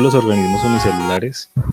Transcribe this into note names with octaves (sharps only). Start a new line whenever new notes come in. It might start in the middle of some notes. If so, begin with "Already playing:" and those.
Already playing: A#4
G#4
F4
F#4
G#4
A#4